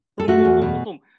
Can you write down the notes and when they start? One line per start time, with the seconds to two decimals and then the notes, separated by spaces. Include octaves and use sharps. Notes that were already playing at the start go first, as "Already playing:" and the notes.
0.20 A4
0.28 A3 F#4
0.45 E2
0.62 B2